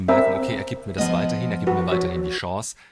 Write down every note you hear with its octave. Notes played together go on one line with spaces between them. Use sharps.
C4 A#4 E5
F3 B3 D#5
F#4 B4
F#4 C#5